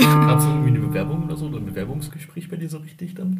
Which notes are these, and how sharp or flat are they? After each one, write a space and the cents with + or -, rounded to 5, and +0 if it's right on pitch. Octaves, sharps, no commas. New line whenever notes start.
D3 +40